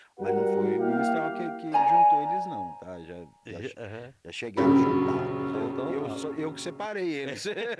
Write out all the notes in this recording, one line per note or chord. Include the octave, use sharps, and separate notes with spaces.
G3 F#4 A#4 F#5
A#3 E4 G4 F5
C5 D5 G#5 A#5
A#1 F#2 C#3 F#3 G3 B5